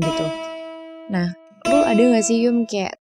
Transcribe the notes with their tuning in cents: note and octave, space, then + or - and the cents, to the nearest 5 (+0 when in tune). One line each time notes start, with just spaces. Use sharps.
E4 -25
E4 +30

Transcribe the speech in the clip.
gitu. Nah, lu ada gak sih Yum kayak